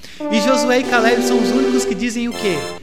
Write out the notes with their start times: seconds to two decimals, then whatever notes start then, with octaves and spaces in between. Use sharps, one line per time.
0.21 D4
0.83 A#2 B3 G4
2.31 F2 C6 E6 A6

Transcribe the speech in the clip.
E Josué e Caleb são os únicos que dizem o quê?